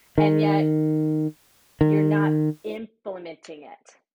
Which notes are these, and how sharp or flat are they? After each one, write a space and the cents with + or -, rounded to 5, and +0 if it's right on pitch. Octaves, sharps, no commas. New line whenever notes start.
D#3 -10
D#3 -25